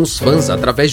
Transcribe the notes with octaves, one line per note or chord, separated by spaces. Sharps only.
G2 C#3 B3 A4 C5 C#5